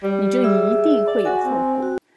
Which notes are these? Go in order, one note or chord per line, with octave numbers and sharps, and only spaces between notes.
G3
G#4 E5 E6
D5
F#4 G#5
C4
F#4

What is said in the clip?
你就一定会有后果。